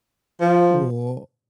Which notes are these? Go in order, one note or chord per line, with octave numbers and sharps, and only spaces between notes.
F3